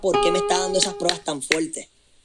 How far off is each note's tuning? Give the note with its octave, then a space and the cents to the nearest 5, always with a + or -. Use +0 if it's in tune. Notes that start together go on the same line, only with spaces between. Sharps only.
G#4 -25